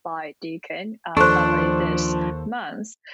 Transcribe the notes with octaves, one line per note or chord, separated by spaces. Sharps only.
D#2 F3 D4 A4 C5 C#6 F#6